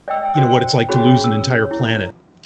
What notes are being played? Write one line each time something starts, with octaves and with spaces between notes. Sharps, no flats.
D5 D#5 G5 E6
F#4 C5 D5 G5 E6
C#4 F#4 G#4 C#5 B5
E6
C#5
E4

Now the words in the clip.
you know, what it's like to lose an entire planet."